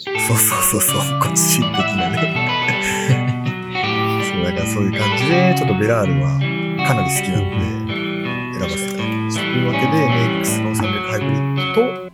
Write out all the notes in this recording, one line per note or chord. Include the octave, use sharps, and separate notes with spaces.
G4
A2 A4
F#3 C#5
C#3 D5
E3 G3
A2 D5
F#5
E5
E3 G3 F#5
E5
B2 A4
B4
A4
G3
B2
F#3
F#4
A2 G4
G3
A2
G3
B4
A4
G4
C#3 F#4
F#3
C#3
E3 G3
C#3 F#4
G3
A2
E3 G3
B2
G3
A2
E3 G3
A2 C#4
E3 G3
A2
F#3
C#3
F#3